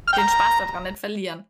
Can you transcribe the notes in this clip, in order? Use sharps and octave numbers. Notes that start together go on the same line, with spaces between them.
F6
G5
A#5